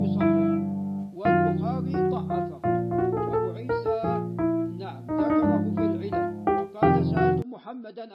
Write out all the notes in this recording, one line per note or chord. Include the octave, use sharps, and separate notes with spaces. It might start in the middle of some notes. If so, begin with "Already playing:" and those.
Already playing: G2 D3 F3
E4
F#2 D#3 F4
F#4
F4
A#2 F3 F4
F4
F#4
A4
G#4
G#4
A4
A#4
A4
A#2 F3 G#4
E4
D#4
D4
D#4
G#2 F3 D4
E4
F4
G4
F2 C3 D#3 G4
F#4